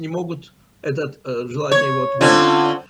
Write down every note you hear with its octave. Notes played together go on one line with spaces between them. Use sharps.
C#5
D3 C4 C#4 F4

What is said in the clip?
не могут это э, желание его отменить.